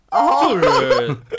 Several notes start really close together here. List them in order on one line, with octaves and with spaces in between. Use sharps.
G5 F5 A#5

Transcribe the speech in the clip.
哦，就是